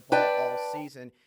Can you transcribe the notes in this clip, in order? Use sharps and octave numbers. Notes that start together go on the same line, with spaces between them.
B4 D5 G5 A5